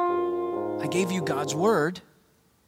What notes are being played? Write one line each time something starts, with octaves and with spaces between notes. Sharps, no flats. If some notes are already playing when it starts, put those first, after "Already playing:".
Already playing: F4
G2
F#2
G2
G#2
A#2
G2
G#2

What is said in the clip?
I gave you God's word,